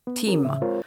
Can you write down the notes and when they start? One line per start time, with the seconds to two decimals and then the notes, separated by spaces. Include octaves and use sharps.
0.07 B3
0.26 C4 C#4 F#4 G#4 A#4
0.45 A2 C#3 E5
0.62 G#3 C4 F4 A#4 C5 C#5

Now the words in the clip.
tíma.